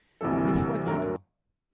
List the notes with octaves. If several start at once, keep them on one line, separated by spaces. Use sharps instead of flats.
D2 C3 E3 G3 A#3 A4
D2 D3 F#3 A3 A#4